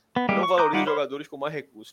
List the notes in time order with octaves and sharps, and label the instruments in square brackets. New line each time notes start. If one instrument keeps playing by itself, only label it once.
[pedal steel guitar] B3
G3 G#3 A#3 G4
C#6
A#5 D6 D#6 F#6 G6
G3 D#4 F4 D5 F#5
C5 C#5 B5 C6 F6